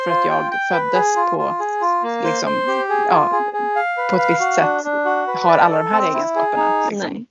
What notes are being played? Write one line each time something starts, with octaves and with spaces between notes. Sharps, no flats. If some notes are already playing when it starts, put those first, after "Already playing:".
Already playing: C5
F4
G5
G5
B4
G#4
F4
F4
G#4
F4
A#3
C5
C5
G4
G#4
F4
G#4
G#4
F5
B4
F5
F#4
D4
D4
F#4
B4
D5
A4
C4
E4
G#4
D#4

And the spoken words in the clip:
för att jag föddes på liksom, ja, på ett visst sätt har alla de här egenskaperna. Liksom.